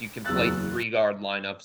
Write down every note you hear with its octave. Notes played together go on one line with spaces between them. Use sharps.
F#1 E2 F#3 E6 F#6 A6